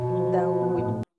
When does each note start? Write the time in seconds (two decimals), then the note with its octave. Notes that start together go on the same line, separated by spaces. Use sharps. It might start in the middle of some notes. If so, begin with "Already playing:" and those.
Already playing: B2
0.10 F3
0.27 F3
0.44 F3
0.61 B3
0.78 A2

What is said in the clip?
de úgy,